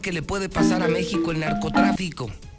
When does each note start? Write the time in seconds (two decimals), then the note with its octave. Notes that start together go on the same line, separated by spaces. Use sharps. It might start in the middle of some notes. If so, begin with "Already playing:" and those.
0.56 F3 A#3 D#4 G4
0.82 A#4 B4
1.14 E4
1.47 G#3
1.74 G#3 B3 D4